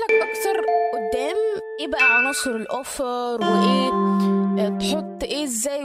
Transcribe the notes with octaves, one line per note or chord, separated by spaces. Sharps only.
A4 D7
F5
F#6 D7 E7
G3 F4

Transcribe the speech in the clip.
لك أكثر قدام إيه بقى عناصر ال offer وإيه آه، تحط إيه إزاي